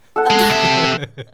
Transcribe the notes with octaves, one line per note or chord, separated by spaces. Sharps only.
A4 F#5
G#3
C3 E5